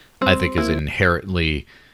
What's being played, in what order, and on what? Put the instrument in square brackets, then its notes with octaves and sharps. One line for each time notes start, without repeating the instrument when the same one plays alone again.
[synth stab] G3 [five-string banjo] C4
[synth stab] A#3 [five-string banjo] E4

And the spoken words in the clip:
I think is inherently